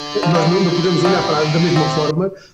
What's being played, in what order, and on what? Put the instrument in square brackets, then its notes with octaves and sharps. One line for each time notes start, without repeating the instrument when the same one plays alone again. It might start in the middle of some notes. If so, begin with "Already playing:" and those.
Already playing: [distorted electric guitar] D3
[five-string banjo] F3
[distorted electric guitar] F3 [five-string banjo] G3
[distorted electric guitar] F3
D3
[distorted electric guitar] C3 [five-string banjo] G3
[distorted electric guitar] A2
C3
[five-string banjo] C4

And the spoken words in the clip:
nós não, não podemos olhar para, da mesma forma